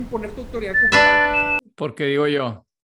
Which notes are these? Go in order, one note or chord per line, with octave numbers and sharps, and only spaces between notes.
A6
D4 B4 E5 A6
E7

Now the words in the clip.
imponer tu autoridad como papá. Porque digo yo.